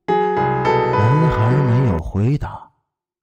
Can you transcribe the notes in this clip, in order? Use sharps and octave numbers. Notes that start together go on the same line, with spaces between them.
F#3 G#4
C2 G#4
B2 A4
B2 B4
B2
F#3